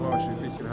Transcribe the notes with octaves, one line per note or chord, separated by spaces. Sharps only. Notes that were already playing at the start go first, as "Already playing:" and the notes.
Already playing: G2 E3
G5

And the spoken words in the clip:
babashije kwishyira